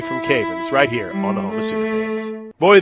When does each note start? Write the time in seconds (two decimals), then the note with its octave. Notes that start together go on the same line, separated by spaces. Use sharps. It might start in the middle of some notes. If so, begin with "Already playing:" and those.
Already playing: E4
1.12 G3
1.50 A3